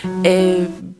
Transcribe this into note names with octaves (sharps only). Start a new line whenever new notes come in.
F#3
E4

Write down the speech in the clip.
e,